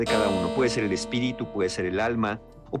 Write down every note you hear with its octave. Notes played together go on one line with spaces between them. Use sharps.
A3 A#3 D4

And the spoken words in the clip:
de cada uno. Puede ser el espíritu, puede ser el alma, o